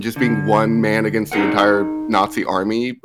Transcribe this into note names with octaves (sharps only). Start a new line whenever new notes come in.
D3
D#4 G#4 A#4 F#5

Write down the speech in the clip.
just being one man against the entire Nazi army,